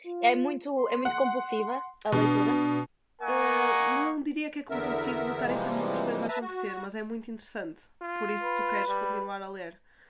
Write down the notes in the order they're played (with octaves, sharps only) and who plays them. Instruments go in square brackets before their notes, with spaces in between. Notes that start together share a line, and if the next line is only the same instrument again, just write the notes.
[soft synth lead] F4
C6
[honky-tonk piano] F#5
[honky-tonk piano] B2 [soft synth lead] D4
[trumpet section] A#3 A#4 D#5 F#5 G#5 C#6
[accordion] E2 D3 B3 A#4 E5
C3 E3 F3 G3 G#3 A#3
B4 E5 A5 A#5
F#4
[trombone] F4
[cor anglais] B4
[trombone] G3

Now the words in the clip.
É muito, é muito compulsiva a leitura. Uh, não diria que é compulsivo de estarem sempre muitas coisas a acontecer, mas é muito interessante. Por isso tu queres continuar a ler.